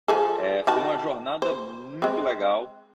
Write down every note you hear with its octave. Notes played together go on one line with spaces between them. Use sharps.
F3 G#4 A4
D#3 F#4 A5
C5
G#3 C4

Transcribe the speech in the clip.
É, foi uma jornada muito legal.